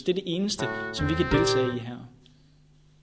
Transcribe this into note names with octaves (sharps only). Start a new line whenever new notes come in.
A2 F#4
E2 C4
A#2 D4 G4 A#4 D5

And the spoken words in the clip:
Det er det eneste, som vi kan deltage i her.